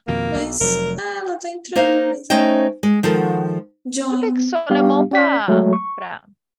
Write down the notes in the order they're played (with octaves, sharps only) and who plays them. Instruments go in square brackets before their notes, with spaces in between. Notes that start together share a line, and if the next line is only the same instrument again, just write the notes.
[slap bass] F2 B2 D#3 [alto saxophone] A#3
[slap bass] B1
[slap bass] F1 F#3 [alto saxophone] A#4
[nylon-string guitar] A#3 D#4 C5 F5
A3 C#4 D#4 C5 D#5 G5
G#3
D#3 F3 G#3 A4
[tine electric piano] G3 B3 D4 G4 F5
C#4 D5 B6
F#3 G#3 A3
C#6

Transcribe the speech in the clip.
Mas, ah, ela tá entrando, mas eu... Ah, John, bem que seulement para, para